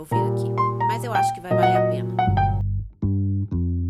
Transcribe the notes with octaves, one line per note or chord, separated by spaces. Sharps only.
A#2 G3 A#5
C6
A#5
G5
A#2 F#3 D#5
F#5
D#5
F#5
G5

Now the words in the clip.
ouvir aqui. Mas eu acho que vai valer a pena.